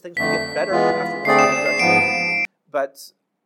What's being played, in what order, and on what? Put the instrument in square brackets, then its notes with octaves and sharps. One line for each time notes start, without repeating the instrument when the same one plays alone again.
[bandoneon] F2 D3 A3 [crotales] B6
[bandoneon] E3 G#3 B3 F4
[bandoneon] D3 A3 C4 G#4 D5 [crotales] C7
[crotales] E7
E7
C7
[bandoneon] G#2 F3 B3 [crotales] D7